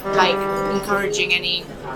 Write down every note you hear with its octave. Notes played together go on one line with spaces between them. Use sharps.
G3